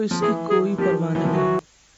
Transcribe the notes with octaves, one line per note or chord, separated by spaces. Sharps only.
F3
E3 G#4
G#4
D#3 F3 G4
E3 F#3
D#3 F3
E3 F#3 F#4